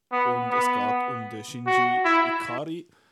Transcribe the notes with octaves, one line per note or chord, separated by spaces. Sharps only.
B3
B3
F#4
E4